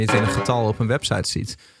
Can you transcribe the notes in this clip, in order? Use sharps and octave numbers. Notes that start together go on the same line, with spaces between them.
G#2
G2
F#2
G2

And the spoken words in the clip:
je het in een getal op een website ziet.